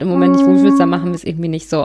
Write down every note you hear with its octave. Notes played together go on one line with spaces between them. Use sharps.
C#4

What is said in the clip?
im Moment nicht wohlfühlst, dann machen wir es irgendwie nicht so.